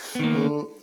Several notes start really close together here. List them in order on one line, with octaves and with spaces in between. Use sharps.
B3 D#3 A#3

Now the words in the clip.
Mm,